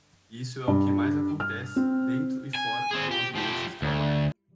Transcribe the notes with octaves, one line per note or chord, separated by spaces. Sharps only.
G2
F6
C4
G#5
C4 G#4
G4
F3 G4
D2